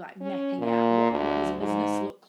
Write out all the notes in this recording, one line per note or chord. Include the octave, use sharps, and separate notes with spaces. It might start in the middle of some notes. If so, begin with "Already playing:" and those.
C#4
A#2
D2
G#2